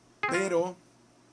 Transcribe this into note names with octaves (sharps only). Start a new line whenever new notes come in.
G#4
C4
F4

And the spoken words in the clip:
pero